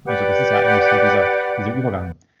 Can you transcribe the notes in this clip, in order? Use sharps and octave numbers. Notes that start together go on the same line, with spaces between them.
G4 B4 D5 F#5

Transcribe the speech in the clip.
Also das ist ja eigentlich so dieser, dieser Übergang.